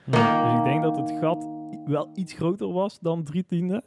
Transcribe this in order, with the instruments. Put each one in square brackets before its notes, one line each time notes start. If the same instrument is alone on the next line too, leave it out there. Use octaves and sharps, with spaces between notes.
[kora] D#3 A#3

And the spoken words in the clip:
ja. Dus ik denk dat het gat wel iets groter was dan drie tiende.